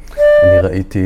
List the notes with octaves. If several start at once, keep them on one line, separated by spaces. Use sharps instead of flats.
D5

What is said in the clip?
אני ראיתי